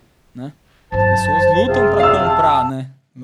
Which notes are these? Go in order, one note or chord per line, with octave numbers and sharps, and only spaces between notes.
G1 F#2 C5 A5
C3 C4 F4 G#4
F5 E6
A5